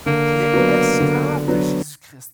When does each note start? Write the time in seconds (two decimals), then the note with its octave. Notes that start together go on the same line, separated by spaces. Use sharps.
0.06 D3 A#3
0.53 F#3 B3 D4 F#4
1.00 D3
1.48 F#3 B3 D4 F#4